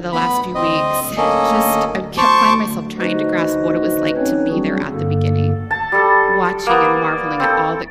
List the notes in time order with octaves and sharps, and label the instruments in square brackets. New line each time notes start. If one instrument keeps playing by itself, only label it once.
[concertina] B3 B5
C4 D#5
A#3 C#4 A4 D#5
C5 A5 C#6 D6
[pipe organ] D#4 F#4 B4 C5 D#5
C4 C#4 D#4 B4 C#5
F#3 G3 C4 D4 F#4 G#4
G2 D3 A#3 A4
[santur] A5
G3 A4
A#3 B3
C4 A4